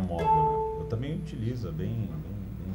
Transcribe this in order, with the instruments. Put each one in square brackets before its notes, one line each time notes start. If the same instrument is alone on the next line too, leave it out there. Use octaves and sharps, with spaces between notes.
[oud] G#4 A4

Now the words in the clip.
móvel, né? Eu também utilizo, é bem, bem, bem